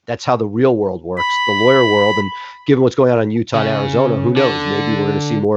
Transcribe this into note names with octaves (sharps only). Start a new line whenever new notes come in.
B5
C#3
D3